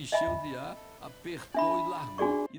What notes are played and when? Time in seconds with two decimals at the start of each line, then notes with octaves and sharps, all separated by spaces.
0.12 D#5 E5 G#5 B5
1.54 D4 E5 B5
2.18 D4 F#4 G#4 D5 C#6